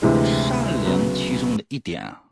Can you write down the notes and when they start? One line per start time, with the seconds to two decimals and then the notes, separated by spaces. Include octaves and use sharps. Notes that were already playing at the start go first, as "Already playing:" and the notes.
0.02 D2 C3 E3 G#3
0.85 C#3 F#3 B3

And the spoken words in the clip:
善良其中的一点啊。